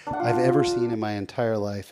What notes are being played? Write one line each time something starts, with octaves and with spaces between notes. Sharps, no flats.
D4
F#5
F4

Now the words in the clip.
I've ever seen in my entire life.